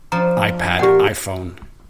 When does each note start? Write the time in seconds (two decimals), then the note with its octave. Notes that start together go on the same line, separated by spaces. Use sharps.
0.12 F3 D4 A#5
0.79 A#2 G4 A#4 D5 F#5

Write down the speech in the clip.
iPad, iPhone,